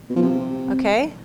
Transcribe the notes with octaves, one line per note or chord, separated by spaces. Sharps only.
B2
F3
C3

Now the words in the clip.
Okay.